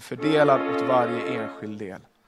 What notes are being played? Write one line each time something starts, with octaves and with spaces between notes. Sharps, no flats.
C#4 F4 A4 D#5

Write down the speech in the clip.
fördelad åt varje enskild del.